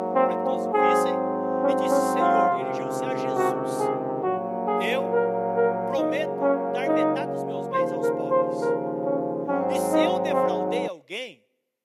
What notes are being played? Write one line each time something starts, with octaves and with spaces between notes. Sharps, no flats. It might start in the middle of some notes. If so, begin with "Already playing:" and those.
Already playing: G#2 F#3 A#3
C4
C4
G#2 F#3 C4 G#4
C#4
C#4
F4
C#2 C3 D#3
F#4
G#4
A#1 A#2 F#3 A#3 F#4
G#4
A#4
A#4
C#2 C#3 F#3 A#3 D#4
C#4
D#4
D#2 C#3 F3 C5
A#4
C5
A#4
C#4
G#1 G#2 F#3 C4 C#4
D#4
C4